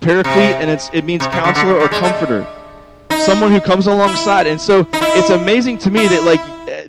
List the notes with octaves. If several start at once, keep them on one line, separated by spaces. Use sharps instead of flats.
C3
C3
C3
D3
D3
G3
G#3
A3
D#4
E4
D#4
E4
E4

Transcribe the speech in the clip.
paraclete, and it's, it means counselor or comforter someone who comes alongside. And so it's amazing to me that like eh,